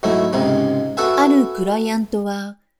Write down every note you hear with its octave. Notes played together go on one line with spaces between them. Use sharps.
G#2 F#3 A3 E4
C#2 G#2 C3 G#3
F#4 A4 B4 E5 G#5